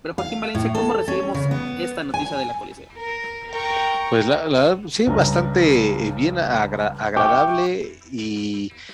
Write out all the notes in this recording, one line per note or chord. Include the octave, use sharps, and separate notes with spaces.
F5
A2
A4
C#4
C#3
B3
G#5
A#4
A#4 G5 A#5 C#6
C#2 G2 A#5
E5 G5 C#6 D6 G6